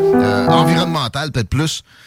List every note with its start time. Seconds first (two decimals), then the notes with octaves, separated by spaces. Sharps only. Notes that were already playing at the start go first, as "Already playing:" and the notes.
Already playing: E3 G4
0.13 B3
0.47 E3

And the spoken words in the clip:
euh, environnemental peut-être plus,